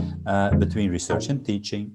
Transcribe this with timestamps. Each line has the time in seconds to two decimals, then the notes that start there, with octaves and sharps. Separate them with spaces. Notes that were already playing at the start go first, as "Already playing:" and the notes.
Already playing: F2 D3 F3 G#3
0.51 F2 D3 F3 G#3
1.10 A#2 F#3 A#3 D#4